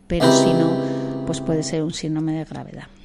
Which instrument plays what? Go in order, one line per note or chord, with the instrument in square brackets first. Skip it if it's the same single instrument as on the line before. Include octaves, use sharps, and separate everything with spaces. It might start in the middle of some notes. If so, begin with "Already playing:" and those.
[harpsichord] C#2 E3 C4 G4 A#4 B5